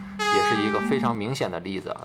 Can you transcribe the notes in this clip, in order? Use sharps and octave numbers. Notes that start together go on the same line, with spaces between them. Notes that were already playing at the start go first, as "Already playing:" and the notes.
Already playing: G3
G#4
G#3 G4
A#3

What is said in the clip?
也是一个非常明显的例子啊。